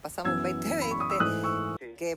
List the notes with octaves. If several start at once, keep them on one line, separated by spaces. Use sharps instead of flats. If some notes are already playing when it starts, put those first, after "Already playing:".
F#2 E3 B3 E6 G#6
B5
C#6
D#6
E6
G#2 E3 A3 D#6 F#6
C#6 E6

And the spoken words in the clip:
pasamos un 2020, que